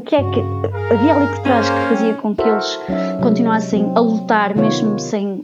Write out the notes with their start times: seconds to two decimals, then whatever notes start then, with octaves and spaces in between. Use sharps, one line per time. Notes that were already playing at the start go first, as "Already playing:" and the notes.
0.18 G2 C#3 F#4
0.74 G#4 A#4 F5
1.46 A#3 C#4 C5
1.88 F#3 C4
2.38 E4 F#4 A4 A#4 C5 E5
2.88 F#3 C#4 D#4 E5
3.19 C3 F#3 G#3
3.73 F#3 C4
4.56 C3 D#3 B3 F4 C#5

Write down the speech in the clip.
que é que havia ali por trás que fazia com que eles continuassem a lutar mesmo sem,